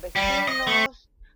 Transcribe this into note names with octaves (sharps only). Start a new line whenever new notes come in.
G3
D#5
A3